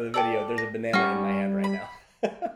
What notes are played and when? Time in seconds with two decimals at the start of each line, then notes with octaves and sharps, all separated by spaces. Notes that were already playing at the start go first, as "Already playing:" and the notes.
0.14 A4 D5 G5 E6
0.58 A#6
0.93 G3 C#4 F#5 A#5 C#6 F6
1.64 B5